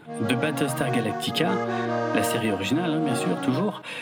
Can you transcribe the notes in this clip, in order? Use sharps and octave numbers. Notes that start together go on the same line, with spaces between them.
D#3 A#3
C#4
C#4
C#4
D#4
F#4
F#4
A#2 A#3 G#4
G#4
F#4
D#4
D#3 F#3 A#3
C#4
A#3
C#4
D#4
G#3